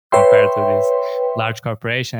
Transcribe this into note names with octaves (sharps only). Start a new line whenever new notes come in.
B4 C#5 E5 G5 C6